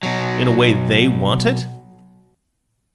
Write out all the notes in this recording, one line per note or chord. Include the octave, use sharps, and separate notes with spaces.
B2 F#3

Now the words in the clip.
in a way they want it.